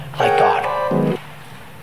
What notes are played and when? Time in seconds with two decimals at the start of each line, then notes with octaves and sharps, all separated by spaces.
0.20 G#4 A#4 C#5 F#5 G5
0.64 C5 D5 B5
0.91 D#3 F#3 G#3 B3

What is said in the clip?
like God.